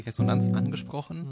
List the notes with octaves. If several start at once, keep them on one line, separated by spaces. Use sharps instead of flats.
A2 F#3 B3